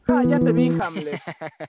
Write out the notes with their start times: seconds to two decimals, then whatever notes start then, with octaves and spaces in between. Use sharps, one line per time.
0.09 B3
0.25 E3
0.41 E3
0.57 B3